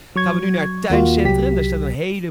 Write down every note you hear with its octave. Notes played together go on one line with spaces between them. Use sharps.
F#3 C#6 G#6
D#2 A#3 F4 F#4
C2 F#3 G4 B6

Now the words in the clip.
Gaan we nu naar het tuincentrum. Daar staat een hele